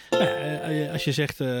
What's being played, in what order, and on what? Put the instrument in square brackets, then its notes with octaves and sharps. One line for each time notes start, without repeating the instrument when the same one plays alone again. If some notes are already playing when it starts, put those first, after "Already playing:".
[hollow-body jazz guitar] F4 A4 [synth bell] C5 G7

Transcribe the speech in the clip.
Nou ja, als je zegt,